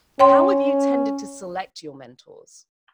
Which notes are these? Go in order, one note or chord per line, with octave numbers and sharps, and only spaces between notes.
C#4 C#5 G5 C6